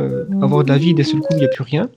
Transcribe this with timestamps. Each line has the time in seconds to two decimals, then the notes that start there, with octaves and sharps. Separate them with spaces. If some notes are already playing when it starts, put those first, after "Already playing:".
0.10 B4
0.27 G3
0.54 F#4
0.66 C4
0.79 E4
1.04 D#4
1.23 C#5
1.38 C5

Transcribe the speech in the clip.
euh, avoir de la vie, d'un seul coup, il n'y a plus rien.